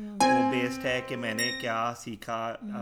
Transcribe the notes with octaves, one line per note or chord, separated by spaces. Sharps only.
C4 G#5
A#6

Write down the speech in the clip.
وہ بیسڈ ہے کہ میں نے کیا سیکھا